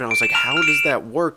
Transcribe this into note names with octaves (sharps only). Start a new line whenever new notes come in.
D7
E7
F6 F7
F7
F6
D7
E7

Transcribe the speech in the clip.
And I was like, how does that work?